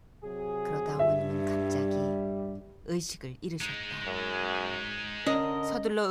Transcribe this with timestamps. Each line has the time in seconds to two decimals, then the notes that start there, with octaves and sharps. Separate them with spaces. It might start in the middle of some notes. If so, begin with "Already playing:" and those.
0.22 C3 F#3 G#4
0.99 G2 E5
1.60 G3
3.61 G#3 D#4
4.05 F#2
5.26 D3 C#4 A#4 D#5